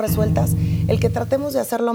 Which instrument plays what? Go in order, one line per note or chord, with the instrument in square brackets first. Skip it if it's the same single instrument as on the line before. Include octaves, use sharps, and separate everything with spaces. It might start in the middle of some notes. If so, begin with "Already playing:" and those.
[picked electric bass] A1 F2 D#3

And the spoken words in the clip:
resueltas, el que tratemos de hacerlo